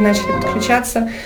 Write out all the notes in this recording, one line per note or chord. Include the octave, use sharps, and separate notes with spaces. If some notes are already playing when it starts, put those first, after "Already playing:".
Already playing: C5
F#2
F#2
E2 G2
F#2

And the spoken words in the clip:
начали подключаться.